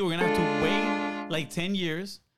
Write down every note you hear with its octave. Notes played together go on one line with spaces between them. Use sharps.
G#3 D4 F4 A4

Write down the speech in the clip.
We're gonna have to wait like ten years,